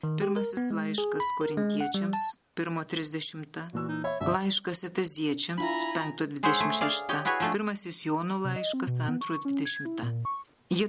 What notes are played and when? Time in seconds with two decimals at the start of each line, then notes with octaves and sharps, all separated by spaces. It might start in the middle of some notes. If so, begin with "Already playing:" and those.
0.03 D#3
0.22 G4
0.36 A#4
0.57 B3
0.71 G#3
0.98 G#4
1.20 B5
1.41 A#4
1.57 G#3
1.81 F#5
1.94 G3
2.13 A5
3.73 A#2 E3 F#4 E6
3.88 D#4
4.04 C#5 E5 B5
4.20 G1 C2 E5
5.58 D4 E4 F4 G#5 A#5 B5
6.43 G#3 G#4 C5 C#5 E5 F#5
6.60 A3 G#4
6.81 G#4 D5 F5
7.09 G4 C#5 D#5
7.25 E4 F#4 G#4 B4 C#5
7.40 F3 A3 D4
8.44 C3
8.56 D#5
8.73 C4
8.87 B2
9.08 B3
9.21 C#6
9.45 C#4
9.65 G#6
9.85 E4
10.03 A#2
10.25 C#6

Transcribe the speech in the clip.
Pirmasis laiškas korintiečiams 1.30, laiškas efeziečiams 5.26, pirmasis Jono laiškas 2.20. Jie